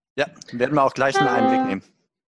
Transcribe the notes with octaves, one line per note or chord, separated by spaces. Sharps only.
G4
B3
C4